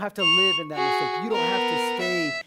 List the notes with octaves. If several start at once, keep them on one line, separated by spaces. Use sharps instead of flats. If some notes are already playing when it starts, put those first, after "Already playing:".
C#6 F7
F#4 G#4
B3 A#4
E5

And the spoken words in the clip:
have to live in that mistake. You don't have to stay